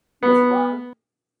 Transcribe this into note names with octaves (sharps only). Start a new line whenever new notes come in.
B3